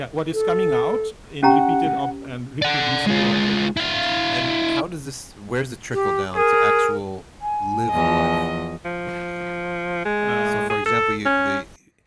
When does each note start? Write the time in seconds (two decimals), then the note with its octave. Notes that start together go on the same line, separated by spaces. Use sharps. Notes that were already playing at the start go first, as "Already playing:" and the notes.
0.33 A4
1.43 C#4 G4 F#5 A#5
2.62 D5 F#5
3.06 G#3 F4
3.77 E4 F5
5.93 G4
6.36 G#4 A#4
7.42 G#5
7.91 E2 F3 D#5
8.85 F3
10.05 G#3
10.70 G#4
10.86 A4
11.26 C#4